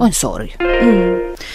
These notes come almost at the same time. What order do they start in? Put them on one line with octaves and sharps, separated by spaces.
F4 C5 D#5 A#4